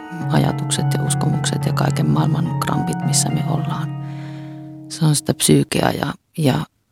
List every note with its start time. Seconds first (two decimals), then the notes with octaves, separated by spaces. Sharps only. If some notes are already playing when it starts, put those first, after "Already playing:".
Already playing: A3 D#4 F#5
0.21 C#3
0.35 F5
0.49 A3
0.77 C#3 F#5
1.05 F2
1.33 A3
1.61 C#3 A5
1.89 A3
2.17 D#4
2.45 C#3 A#5
2.73 F3 F#5
3.01 C#3 F5
3.29 D#4 F5
3.58 D#4
3.72 D#5
3.85 D#4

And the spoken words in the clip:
ajatukset ja uskomukset ja kaiken maailman krampit, missä me ollaan. Se on sitä psyykeä ja, ja